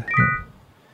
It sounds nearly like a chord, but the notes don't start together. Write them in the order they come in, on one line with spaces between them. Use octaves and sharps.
A#6 D7 D#6 B6 F#6